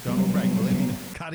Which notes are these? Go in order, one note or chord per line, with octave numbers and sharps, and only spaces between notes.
C3 F#3 G3 B3